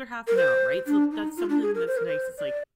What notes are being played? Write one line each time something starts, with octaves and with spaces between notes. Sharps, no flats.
A#4
C5
D4
D#4
F4
D4
G#4
A#4
C5
A#4
C5
D5